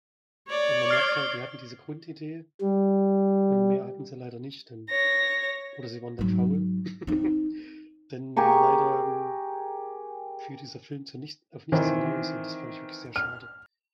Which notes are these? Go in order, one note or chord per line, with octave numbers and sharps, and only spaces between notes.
C#5 D5
F6 C7
G3
C#5 A#6
G#2 F#3
C4 D#4
G4 G#4 A#4 C#6
D#3 E3 C4
F6